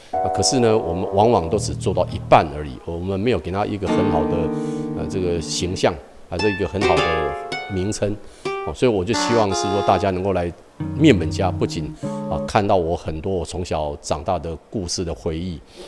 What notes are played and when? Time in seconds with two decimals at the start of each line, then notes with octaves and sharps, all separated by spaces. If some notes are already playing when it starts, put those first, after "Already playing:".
0.13 G2 E5 F#5
1.51 D#1
3.87 D3 D#3 A#3 D#4 A4
6.39 A5
6.81 F#4 G4 C5
6.97 G#4 A4 D5 F5
7.52 F#5
8.45 G4
9.14 F#3 D4
9.51 F4 G#4
10.80 F#2 D#3 C#4
12.03 D3 G#3 A4 C#5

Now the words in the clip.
啊，可是呢，我们往往都只做到一半而已，我们没有给他一个很好的呃这个形象，还是一个很好的名称。哦，所以我就希望是说，大家能够来面本家，不仅啊看到我很多我从小长大的故事的回忆，